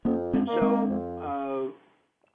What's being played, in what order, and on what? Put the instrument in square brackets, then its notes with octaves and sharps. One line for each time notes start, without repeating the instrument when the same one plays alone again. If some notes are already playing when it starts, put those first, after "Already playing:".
[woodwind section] F2 [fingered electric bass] A#3 C#4
[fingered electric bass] G#3 C4
[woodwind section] D#3 A#3
[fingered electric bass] G#3 C4
[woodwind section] F2